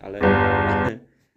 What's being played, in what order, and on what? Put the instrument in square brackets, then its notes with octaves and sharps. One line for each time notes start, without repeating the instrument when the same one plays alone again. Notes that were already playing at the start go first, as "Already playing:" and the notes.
[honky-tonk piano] G1 E2